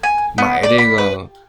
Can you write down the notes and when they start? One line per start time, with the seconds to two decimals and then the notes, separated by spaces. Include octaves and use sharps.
0.03 G#5
0.38 B3
0.63 D5
0.78 B5
0.98 B4